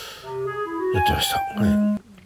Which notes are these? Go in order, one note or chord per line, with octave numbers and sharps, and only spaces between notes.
C3
G#4
E4
F#4
G#5
G5
G#3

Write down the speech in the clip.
やってました。はい、